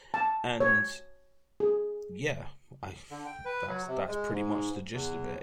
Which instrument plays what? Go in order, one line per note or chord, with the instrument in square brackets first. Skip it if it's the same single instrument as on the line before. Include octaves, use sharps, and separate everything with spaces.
[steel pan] A5
C#5
G#4
[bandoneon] D3
G5
B4
F#3
C3
G#3
G#2
E2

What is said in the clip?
And yeah, I that's that's pretty much the gist of it.